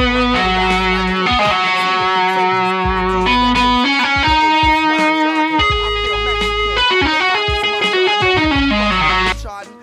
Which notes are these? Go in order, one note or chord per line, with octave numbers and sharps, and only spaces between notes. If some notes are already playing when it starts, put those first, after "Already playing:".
Already playing: B3
F#3
B3
G#3
F#3
B3
B3
C#4
B3
C#4
D#4
G#4
B4
F#4
C#4
D#4
F#4
G#4
G#4
G#4
F#4
G#4
F#4
D#4
C#4
G#3
F#3
D#3
F#3